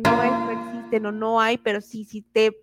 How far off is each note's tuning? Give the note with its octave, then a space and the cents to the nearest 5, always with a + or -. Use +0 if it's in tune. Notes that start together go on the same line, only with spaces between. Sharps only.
A#3 +0 F4 -35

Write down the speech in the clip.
no, es, no existen o no hay, pero sí, si te